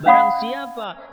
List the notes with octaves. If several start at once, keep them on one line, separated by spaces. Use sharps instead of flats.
C#4 F5 F#5 B5 D#6